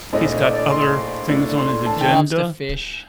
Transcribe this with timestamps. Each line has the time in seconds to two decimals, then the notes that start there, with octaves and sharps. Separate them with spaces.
0.13 A#1 A2 A3 D4 D#5
0.42 D5
0.56 D5
0.71 C6
1.29 A2 A3 D4
1.58 C6
1.86 A5
2.01 G5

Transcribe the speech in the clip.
he's got other things on his agenda. He loves to fish.